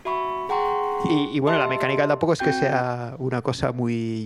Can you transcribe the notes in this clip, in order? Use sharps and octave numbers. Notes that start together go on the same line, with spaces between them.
F#4 E5 B5 C#6
G#4 F#5 G5 A#5 C6 C#6
G4 D#5 E5 A5 C6
C4 F#4 G5 G6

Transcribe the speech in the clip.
Y, bueno, la mecánica tampoco es que sea una cosa muy.